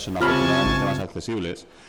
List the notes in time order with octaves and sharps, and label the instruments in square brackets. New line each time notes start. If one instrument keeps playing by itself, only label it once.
[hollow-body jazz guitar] C#2 C3 B5 [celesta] F4 F6 [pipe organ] G#5 A5 C#6